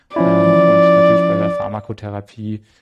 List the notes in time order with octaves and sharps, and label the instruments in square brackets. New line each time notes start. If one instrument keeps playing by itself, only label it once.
[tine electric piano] F3 C#4 E4 [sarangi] D5